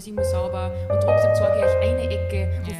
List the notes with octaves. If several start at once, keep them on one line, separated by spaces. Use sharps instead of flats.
F2 C5
F2
F#2
G2 D5
D#5
G#2
F#2
D5
F2 C5
E2
F2
F2